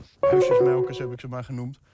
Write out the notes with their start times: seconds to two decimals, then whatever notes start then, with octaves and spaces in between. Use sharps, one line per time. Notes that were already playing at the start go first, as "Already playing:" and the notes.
0.23 C#5
0.33 F#4
0.42 C5
0.51 B4
0.60 F#4